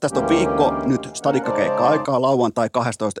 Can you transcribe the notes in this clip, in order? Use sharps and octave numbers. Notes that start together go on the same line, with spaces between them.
D2 E3 G#3 A#3 C#4 G4
A#3 C#4 A#4 F#5
C#3 G#3 D#4 C5 D5 A5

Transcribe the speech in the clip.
Tästä on viikko nyt stadikkakeikka aikaa, lauantai 12.